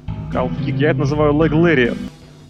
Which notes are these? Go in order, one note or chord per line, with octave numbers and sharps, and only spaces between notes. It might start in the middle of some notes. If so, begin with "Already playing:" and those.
G#1
D#1 F3 B3
C3 D#3 F#3
A#1 D#3
A1
G3 G#3 B3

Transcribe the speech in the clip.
calf kick, я это называю lariat,